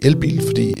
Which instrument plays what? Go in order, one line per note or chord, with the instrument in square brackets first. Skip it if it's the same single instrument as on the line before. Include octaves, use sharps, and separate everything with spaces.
[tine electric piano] C3 E3
A2 G4